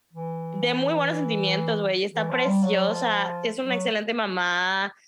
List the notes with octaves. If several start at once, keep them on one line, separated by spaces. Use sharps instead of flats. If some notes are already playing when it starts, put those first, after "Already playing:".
E3
E3
F3
G3
F#3
F3
F#3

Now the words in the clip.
de muy buenos sentimientos, güey. Está preciosa. Es una excelente mamá.